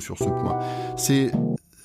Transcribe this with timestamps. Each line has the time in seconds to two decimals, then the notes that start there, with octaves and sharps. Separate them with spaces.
0.21 B2 E4 G4 B4 E5
0.46 D#4 F#5
0.78 F#4
1.33 C3 D#3 F3 G3 G#3 A#3